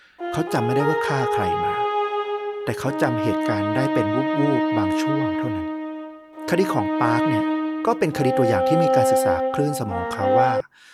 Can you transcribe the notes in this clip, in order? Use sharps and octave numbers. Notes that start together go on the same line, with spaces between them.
F4
G#4
A#4
G#4
D#4
D#4
C4
A#3
C4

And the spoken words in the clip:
เขาจำไม่ได้ว่าฆ่าใครมาแต่เขาจำเหตุการณ์ได้เป็นวูบวูบบางช่วงเท่านั้นคดีของปาร์คเนี่ยก็เป็นคดีตัวอย่างที่มีการศึกษาคลื่นสมองของเขาว่า